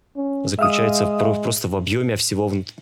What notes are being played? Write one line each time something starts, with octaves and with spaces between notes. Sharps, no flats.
C#4
G#3 E5 F5 D#6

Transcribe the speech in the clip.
заключается просто в объеме всего угу.